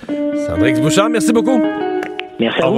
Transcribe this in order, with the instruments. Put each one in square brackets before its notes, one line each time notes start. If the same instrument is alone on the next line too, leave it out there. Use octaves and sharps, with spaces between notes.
[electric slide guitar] D4
D4
D#4
D#4
G#4
F#4